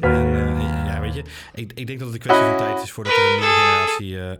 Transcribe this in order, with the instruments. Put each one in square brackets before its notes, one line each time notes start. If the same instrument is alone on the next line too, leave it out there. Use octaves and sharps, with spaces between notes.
[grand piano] D#2 F#4 B4 F6 B6
[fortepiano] C#4 E4 F#4 D#5 F#5 B5
[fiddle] A#4 B4
G#4 A4